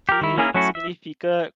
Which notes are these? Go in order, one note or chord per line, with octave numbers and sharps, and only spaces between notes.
G4 A#4
D#3 E4
A#3 C#4 E4 G#4 A#4
F#3 A3 C#4 E4 F#4
E5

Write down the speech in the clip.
que significa